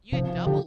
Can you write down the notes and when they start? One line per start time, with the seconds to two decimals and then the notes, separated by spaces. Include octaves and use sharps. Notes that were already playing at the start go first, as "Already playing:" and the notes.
0.12 C3 F3
0.46 D3 G4